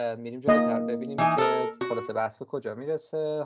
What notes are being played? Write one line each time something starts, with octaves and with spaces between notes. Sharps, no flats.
A#3 D#5
E3 D#4 G#5
A4 A#4
F#4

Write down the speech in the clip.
میریم جلوتر. ببینیم که خلاصه بحث به کجا می‌رسه.